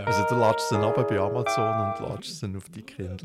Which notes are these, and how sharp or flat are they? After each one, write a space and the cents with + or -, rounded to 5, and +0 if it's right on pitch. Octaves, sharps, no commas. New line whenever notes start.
A#4 +0 D#5 +0
E4 +0 G#4 +5 D5 -35
E5 +35 G5 +0 D6 +0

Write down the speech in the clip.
Also du ladest sie ab bei Amazon und ladest sie auf die Kinder.